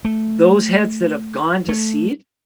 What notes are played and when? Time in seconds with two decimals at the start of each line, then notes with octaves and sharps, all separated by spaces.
0.05 A3
1.69 A3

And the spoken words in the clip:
those heads that have gone to seed,